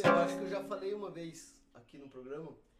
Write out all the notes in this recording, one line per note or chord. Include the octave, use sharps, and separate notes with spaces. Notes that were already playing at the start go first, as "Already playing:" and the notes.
F3 G#3 C#4 F#4 G4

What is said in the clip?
Fê, eu da- acho que eu já falei uma vez aqui no programa.